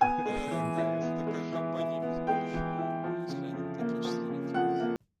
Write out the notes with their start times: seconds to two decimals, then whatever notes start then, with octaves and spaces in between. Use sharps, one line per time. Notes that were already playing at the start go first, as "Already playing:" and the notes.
0.01 B3 G#5
0.26 G#3
0.51 E3
0.77 E4
1.01 B3
1.27 G#3
1.52 E3
1.78 E4
2.02 B3
2.27 G#3 G5
2.53 E3
2.78 E4
3.04 F3
3.29 C#3
3.53 F2
3.79 A#3
4.05 F3
4.29 C#3
4.54 F2 F#5
4.80 A#3